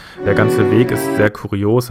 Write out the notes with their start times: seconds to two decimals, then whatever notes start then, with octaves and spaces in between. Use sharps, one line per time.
0.17 C#3 E3 B3 D4 F#4
0.86 A#3 C#4 E4 G4